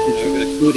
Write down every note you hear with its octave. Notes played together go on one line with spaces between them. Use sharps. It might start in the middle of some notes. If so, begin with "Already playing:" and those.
Already playing: A4 A5
C#4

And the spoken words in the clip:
you know, a good